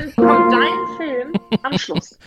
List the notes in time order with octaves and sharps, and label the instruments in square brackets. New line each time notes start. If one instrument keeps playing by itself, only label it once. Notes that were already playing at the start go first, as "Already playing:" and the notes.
[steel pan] A#3 F4